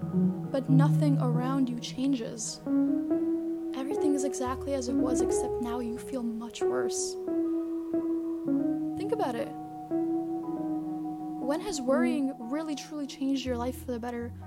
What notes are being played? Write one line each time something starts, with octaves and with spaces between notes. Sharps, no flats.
E3
F#3
E3
D#3
E3
C#4
D#4
E4
G#4
F#4
C#4
D#4
E4
F#4
G#4
F#4
E4
E4
C#4
D#4
E4
D#4
B3